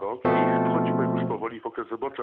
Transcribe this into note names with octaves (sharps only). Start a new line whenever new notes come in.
B2 F3 A3 C4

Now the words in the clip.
rok i wchodzimy już powoli w okres wyborczy,